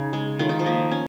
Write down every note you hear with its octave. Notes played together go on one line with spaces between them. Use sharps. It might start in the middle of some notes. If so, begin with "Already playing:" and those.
Already playing: C#3 D#4
G#3
D#3 F4
D#4
F3 F4
A#3
C#4